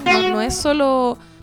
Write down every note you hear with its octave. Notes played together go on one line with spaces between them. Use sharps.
F4
F#4